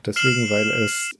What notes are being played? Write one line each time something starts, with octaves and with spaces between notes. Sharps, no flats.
F6 C7 E7 F#7